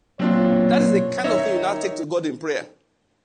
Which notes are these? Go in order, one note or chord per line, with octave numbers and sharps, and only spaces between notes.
B1 F#2 A#2 C4 D4 F4 C#5
D#3 D#4 C#5 E5 E6